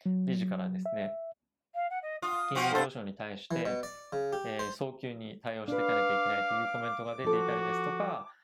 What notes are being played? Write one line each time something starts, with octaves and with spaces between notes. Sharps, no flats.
F#3
E5
F5
F#5
D#5
F4 D#6
F3 C4 F#4
G2 A4 C5
E3
B2
D5
C#3
G4
C5
D4 B4 F5 D6
F3 F#4 A4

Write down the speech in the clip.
理事からですね、金利上昇に対して、えー、早急に対応していかなきゃいけないというコメントが出ていたりですとか、